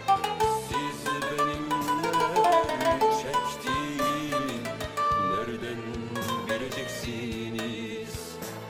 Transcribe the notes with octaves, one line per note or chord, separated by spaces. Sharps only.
G4
G#4
A4
B4
C5
C#5
D5
B4
B4
A#4
B4
A#4
A4
F4
E4
D#4
D#4
E4
A4
B4
C5
D5
D5
D#5
E5
D#5
D5
C#5
C5
C#5
D#5
D#5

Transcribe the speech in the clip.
Siz benim neler çektiğimi Nereden bileceksiniz?